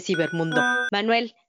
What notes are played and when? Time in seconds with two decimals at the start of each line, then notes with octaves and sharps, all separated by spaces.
0.14 F#6
0.52 B3 F#6 G6